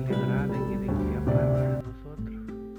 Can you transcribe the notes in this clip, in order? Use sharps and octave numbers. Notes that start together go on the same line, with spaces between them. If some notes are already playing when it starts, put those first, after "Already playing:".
Already playing: C3
G3
G3
D2
C3 D5